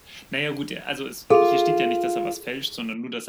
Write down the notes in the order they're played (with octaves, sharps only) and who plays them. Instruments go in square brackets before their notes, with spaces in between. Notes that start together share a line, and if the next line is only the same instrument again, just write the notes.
[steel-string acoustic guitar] F4 [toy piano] G#4 A4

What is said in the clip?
Naja, gut, also es, hier steht ja nicht, dass er was fälscht, sondern nur, dass